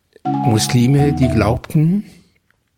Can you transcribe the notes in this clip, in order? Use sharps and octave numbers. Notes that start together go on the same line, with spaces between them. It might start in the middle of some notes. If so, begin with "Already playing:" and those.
C#3 G#3 C#4 E4 F#5
G#5
F#5
E2 C#3 E3 B3 D#4 F#5
E5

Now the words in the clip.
Muslime, die glaubten,